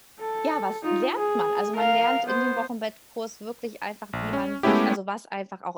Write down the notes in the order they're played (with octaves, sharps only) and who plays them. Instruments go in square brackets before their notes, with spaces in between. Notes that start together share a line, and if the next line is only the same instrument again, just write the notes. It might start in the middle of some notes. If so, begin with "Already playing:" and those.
[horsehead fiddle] A4
D#4 F4
G#4
A#4 F5
B3 C5
[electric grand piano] A#1
C#4
G#3 A3 B3 C#4 E4 G4